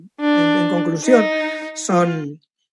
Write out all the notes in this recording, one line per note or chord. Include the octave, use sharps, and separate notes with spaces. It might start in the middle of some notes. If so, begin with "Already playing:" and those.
D4
D#4
F4